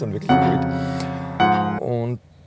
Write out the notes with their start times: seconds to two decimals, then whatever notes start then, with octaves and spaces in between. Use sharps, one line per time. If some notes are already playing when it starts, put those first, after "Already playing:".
Already playing: D#3
0.29 F2 C#3 F#3 F#5
1.40 G#2 F3 F#5